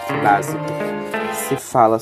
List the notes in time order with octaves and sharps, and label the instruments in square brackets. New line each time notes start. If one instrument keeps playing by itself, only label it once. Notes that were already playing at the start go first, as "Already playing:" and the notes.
Already playing: [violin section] F4 A#4 D5 G5
[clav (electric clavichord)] C#3
D3
[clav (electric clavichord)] D#3 [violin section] D4 F4 A4 C5
[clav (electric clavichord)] G#3
[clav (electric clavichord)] A3 [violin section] F4 G#4 B4 E5 G5